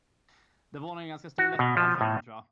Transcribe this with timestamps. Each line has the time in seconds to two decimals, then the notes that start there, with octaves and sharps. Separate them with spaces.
1.38 F#4
1.59 B2
1.77 F3
2.01 A2